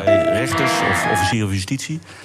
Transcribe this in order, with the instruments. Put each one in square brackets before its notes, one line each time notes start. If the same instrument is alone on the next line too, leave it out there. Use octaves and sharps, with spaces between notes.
[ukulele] E4 E5
[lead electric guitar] E3 A#3
F2
G#5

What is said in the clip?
bij rechters of officieren van justitie.